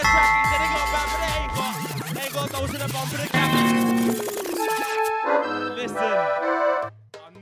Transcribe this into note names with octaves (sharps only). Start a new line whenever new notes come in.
A5 C#6 E6 A6 B6 C7
D#2 C4 F#4 C5
C2 A#2
A4 G#5 A5
C#4 D4 F4 G#4 B4 C5
G#2 B3 E6 G6
D2 G#2
B4 D5 E5 G5
E4 C5 D5 F#5